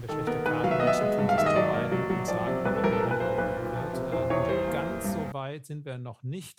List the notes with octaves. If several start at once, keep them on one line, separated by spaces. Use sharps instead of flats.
D#3 A4
B3 A#4
D#3 B4
F#3 F5
E5
D#5
B3 E5
G#3
G2
F5
D#3 E5
D#5
F#3 D5
A#3
F#3
F#3
F3 D5
C3
C2 B4
A4
C2 A#4
A4
A#2 A#4
B4
B1 C5
B1 B4
A#2
F3
C3
E2 C5
E2 C#5
G3 C5
A#3
A#3
G2